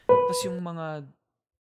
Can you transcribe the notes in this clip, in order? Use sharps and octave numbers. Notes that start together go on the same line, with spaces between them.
B4